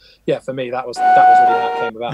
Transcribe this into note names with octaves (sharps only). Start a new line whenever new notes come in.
F#5
A#4